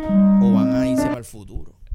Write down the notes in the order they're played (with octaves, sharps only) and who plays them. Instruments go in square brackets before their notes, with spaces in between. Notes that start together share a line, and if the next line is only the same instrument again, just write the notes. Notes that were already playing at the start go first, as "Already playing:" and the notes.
Already playing: [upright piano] D#4
[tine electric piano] G3
C4
[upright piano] D4